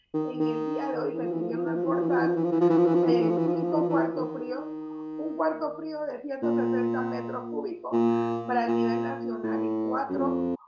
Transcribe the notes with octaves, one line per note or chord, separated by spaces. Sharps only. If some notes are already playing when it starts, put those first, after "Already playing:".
D#3
D#3
E3
F3
E3
F3
E3
F3
E3
F3
E3
F3
E3
F3
E3
F3
E3
F3
E3
F3
E3
F3
E3
F3
E3
F3
E3
F3
E3
F3
E3
F3
E3
F3
E3
D#3
A#2
A#2
A#2
A2
F#2
F2